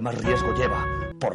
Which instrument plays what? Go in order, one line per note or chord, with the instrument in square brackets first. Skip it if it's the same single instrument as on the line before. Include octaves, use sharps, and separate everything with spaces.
[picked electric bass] G#1 C#2 F#3 [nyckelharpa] C#5
[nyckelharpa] C#5